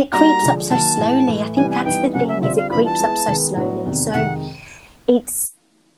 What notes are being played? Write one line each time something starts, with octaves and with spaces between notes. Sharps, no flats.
G3 A#3 D4 F#4 A#5
D3 F3 G#3
D#3 F#3 A#3 A5
A2 E3 G#3
A2 E3 A3
C3 E3 G3 B3 G#5
G#5
E3 G3 B3 D#4 G5
C#3 F#3 A#3 C#4 F#4 F#5
E5
D3 G3 C4 F4 E5
F5
E3 G3 B3 D4 F4 B5
A5
G#3 B3 E4
D#3 G#3 B3
A2 F#3 B3 D4 F#4
E2 C3 D#3
F2 C3 D#3 G#3 F#5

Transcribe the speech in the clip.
it creeps up so slowly. I think that's the thing is it creeps up so slowly. So it's